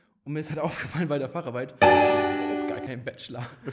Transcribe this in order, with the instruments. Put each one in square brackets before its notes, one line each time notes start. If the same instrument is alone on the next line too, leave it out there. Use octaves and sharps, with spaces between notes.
[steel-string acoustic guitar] D4 F#4 G4 [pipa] D5 G#5 A5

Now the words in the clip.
und mir ist halt aufgefallen bei der Facharbeit, ja, ich brauche auch gar keinen Bachelor.